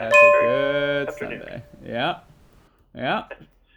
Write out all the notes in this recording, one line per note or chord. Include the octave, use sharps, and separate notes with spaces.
D5 C6 D#7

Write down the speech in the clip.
That's a Very- good afternoon. Sunday. Yeah, yeah.